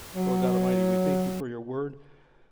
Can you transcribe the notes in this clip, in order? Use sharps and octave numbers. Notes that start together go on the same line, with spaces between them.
F#3